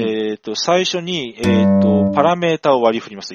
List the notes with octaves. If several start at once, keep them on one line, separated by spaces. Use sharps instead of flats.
G2